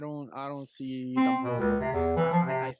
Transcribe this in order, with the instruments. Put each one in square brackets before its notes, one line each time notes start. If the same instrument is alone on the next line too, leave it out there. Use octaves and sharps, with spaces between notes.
[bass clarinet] C4
B2
C#2
C3
E2
E3
F3
C3